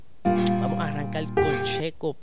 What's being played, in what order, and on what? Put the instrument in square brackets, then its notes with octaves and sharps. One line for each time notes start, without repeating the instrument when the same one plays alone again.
[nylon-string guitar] A#2 G3 A#3 D4 [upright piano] F4
[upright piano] G4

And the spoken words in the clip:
Vamos a arrancar con Checo